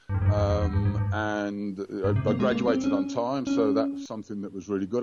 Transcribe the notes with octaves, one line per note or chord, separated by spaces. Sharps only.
G2
F2
G#2
G2
F2
E2
E2
G2
G#2
G2
G#2
C3
A#3
G#3
A#3
C4
C#4
C#4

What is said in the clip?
um, and I, I graduated on time, so that was something that was really good.